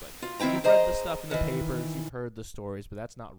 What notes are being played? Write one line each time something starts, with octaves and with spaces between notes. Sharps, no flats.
F4
D#3 C4 E4 G5 A#5
G#4 C5 D#5 A#5
D#3 E3